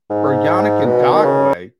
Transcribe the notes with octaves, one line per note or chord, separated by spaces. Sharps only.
G#2
B2
D#3
C#3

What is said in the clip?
for Yannick Ngakoue.